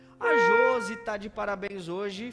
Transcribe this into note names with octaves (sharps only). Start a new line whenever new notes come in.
A#4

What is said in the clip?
A Josi tá de parabéns hoje.